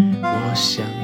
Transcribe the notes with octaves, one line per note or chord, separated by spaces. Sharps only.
F4 F5
C4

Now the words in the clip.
我想